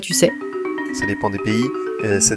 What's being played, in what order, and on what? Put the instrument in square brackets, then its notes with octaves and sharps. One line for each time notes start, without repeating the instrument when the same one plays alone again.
[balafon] C4
D4
G4
F#4
D#4
D4
C4
D4
G4
F#4
D#4
F#4
A4
G4
A3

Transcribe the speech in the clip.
tu sais. Ça dépend des pays. Euh, ça